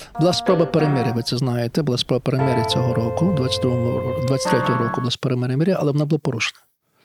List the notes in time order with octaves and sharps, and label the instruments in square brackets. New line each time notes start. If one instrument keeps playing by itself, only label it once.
[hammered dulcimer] A#3
[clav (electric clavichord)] G2 C3 D4 [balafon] B4
[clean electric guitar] B1 F2 C3 [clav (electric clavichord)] A2 [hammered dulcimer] F#3 A#3 D#4
[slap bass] F#2 A2 C3 [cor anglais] E4 [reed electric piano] A4 F5 [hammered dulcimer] A5
[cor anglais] C5
[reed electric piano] F#3 F#6 [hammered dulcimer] D4 D#4 C#5
[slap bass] C#3 A3 [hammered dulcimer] E4 A4 C#5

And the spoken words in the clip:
Була спроба перемир'я, ви це знаєте. Була спроба перемир'я цього року, 23-го року була спроба перемир'я, але вона була порушена.